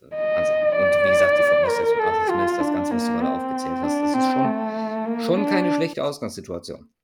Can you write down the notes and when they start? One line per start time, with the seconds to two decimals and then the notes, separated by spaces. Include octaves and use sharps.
0.16 D#5
0.76 D5
1.68 A#4
1.99 A4
2.30 F4
2.61 D4
2.91 A#3
3.22 C4
3.83 D4
4.14 C4
4.44 A3
5.06 A#3
5.36 D4